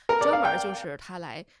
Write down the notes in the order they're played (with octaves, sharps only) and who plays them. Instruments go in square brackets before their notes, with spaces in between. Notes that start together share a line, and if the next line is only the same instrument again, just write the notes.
[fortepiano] A#4
D5
F5
G5